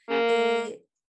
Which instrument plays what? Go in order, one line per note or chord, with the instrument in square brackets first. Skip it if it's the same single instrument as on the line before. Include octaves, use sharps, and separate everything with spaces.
[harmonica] C#3 A#3